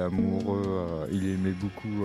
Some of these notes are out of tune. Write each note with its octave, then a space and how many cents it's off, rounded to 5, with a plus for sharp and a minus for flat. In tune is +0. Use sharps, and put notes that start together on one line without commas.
A3 +45